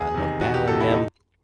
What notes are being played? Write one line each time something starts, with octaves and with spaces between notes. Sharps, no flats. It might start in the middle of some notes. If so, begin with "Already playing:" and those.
Already playing: E2 G#4
C3 D#3
E2 F#4
G4
C3 D#3 A4
E4
D#4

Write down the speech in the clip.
I love battling them.